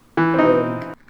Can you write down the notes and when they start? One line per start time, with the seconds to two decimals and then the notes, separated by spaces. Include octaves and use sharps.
0.17 E3
0.34 C4 D#4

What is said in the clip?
Ähm,